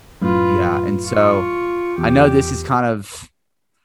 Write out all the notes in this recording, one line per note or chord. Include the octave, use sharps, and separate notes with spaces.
F#2 A2 F4 B4
F4 C#6
E2 G4